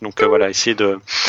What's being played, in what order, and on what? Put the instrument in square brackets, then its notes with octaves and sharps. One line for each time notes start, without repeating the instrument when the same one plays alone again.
[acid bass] A4